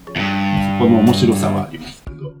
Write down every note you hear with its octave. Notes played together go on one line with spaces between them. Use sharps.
E2 G2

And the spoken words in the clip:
ら。そこの面白さはありますけど。